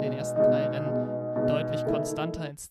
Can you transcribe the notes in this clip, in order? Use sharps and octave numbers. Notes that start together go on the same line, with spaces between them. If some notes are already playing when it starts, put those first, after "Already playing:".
Already playing: B2 G#3 D#4
B2 G#3 D#4
B2 G#3 D#4
B2 G#3 D#4
D#3 A3 E4